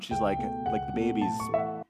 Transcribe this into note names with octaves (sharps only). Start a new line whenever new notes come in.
C#2 G5
B2 A3
C#2 F#5
B2 A3
A2 A5
C#6
E3 A3 E5
F#5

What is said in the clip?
She's like, like the baby's